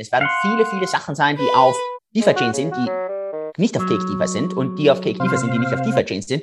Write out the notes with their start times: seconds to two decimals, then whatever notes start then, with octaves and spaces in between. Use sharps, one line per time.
0.21 F5 F#5 C6
1.37 B4
2.20 G#3
2.36 F#4
2.53 C#3
2.71 F#4
2.86 F#3
3.08 G3
3.32 D#3
3.78 F#3
5.20 C3 C5 F5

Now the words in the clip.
Es werden viele, viele Sachen sein, die auf DeFi-Chain sind, die nicht auf Cake DeFi sind und die auf Cake DeFi sind, die nicht auf DeFi Chains sind.